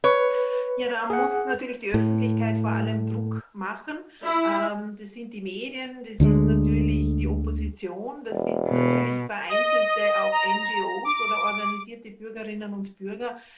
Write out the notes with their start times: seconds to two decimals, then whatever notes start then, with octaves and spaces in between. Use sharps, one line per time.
0.04 B4 C#5
1.10 G#4 F#5
1.94 A2
4.25 E4
6.20 D2 D3 F#3 G#3
8.30 E1
8.68 B2
9.49 D#5
10.32 A#5
11.04 D6